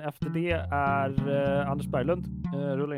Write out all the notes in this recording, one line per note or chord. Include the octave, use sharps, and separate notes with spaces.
E3
F2
A2 F#3
C3 D#3 G#3 B3
D2 C3 F#3
F3